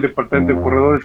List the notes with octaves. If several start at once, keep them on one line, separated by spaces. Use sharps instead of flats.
F2